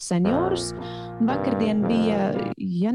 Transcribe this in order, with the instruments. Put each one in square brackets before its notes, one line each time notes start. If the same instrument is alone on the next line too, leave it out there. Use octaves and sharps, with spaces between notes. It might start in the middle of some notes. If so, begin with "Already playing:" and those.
[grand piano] A#1 A#2 A#3 F4 [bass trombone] F2
[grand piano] A#1 A#2 A#3 F4
[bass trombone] G2 [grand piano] C3 D#3 G3 A#3
[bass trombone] F2 [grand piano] C3 D#3 G3 A#3
[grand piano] A#2 G3 A#3 F4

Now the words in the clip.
seniorus. Vakardien bija, ja